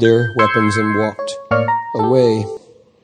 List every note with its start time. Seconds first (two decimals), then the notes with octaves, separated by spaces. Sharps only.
0.05 G6
0.39 C6 E6 G6 G#6 C7 C#7
1.19 C#5
1.51 A2 A#3 C#5 D5 C#6 F6
1.68 A#5
1.99 G4 A4